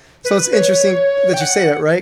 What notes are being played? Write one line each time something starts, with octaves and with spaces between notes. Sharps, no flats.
B4
C#5
G5
F#5